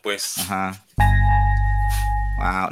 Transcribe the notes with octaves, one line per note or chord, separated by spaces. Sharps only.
G1 G2 G#5 A#6